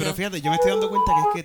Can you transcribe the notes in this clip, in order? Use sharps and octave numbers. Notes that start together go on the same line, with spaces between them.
G#5
B4
A4
B5
G#5
G#4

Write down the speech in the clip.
Pero fíjate, yo me estoy dando cuenta que es que